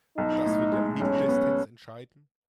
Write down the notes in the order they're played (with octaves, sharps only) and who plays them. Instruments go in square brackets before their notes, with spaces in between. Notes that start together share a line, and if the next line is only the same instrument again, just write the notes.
[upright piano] B1 [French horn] D#4
[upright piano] A2
G#3
[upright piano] B1 [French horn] C#4
[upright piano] B3